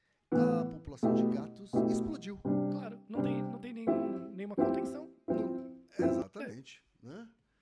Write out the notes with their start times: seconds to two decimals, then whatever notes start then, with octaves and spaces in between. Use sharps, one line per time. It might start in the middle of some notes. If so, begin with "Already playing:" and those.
0.32 A2 E3 B3
1.03 B2 A3 E4 G4
1.73 B2 A3 E4 G4
2.45 C3 G3 D4
3.15 C3 G3 D4
3.87 F3 C4 E4 G4
4.57 F3 C4 E4 G4
5.28 F3 C4 E4
5.99 F3 C4 E4